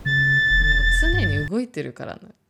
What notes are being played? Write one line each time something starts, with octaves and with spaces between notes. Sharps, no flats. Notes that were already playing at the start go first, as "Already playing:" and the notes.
C#3 A6
E1
G2